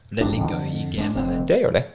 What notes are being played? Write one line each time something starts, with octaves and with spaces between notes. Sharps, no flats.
A#1 G2 D4
F2 D3
G#3 D4
F1 F2 D3 C4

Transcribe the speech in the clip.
Det ligger jo i genene, det. Det gjør det.